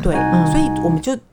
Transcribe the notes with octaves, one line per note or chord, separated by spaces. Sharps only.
C2 D#4 F#4 G#5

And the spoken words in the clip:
对，嗯，所以我们就